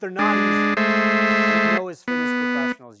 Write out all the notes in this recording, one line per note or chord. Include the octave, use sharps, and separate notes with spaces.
G#3 D4
G#3 A3 C5 E5
B3